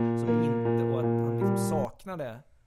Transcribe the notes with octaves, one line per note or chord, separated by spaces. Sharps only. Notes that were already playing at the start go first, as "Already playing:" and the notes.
Already playing: A#2
A#3
A#2
A#2
G3